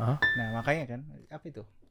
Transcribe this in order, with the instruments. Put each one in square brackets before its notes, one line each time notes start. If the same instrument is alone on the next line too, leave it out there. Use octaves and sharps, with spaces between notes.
[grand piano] A6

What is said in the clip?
Hah? Nah, makanya kan apa itu?